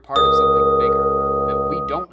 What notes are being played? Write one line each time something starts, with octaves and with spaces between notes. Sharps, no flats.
C#2 A#4 D#6